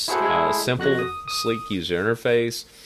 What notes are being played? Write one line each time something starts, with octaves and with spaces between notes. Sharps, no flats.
E4 F#4 G#4 A4 C5 F#5
G#3 E4 G#4 A4
F2 F#4 F#6 A#6
D#6
D#6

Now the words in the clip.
uh, simple, sleek user interface.